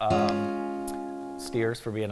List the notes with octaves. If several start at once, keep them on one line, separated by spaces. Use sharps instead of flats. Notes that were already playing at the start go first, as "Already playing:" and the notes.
G#3 C#4 F4